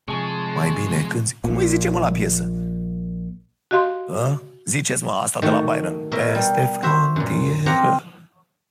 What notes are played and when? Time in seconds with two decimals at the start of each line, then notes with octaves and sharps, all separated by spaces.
0.08 C3 F3 G#3 G#5 A5 C#6
1.44 A#1 A#2
3.71 F#4 G4 D#5 F5 C6
5.42 D#3 A3 F#4
6.12 B2 A#4 D#5 E5
6.35 G3
6.82 F#4 C5 E5
7.16 F#2 A#2
7.66 C4 G4 F5 F#5 A#5